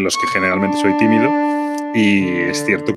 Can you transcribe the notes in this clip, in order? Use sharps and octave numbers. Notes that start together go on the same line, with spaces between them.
C#6
D4
D3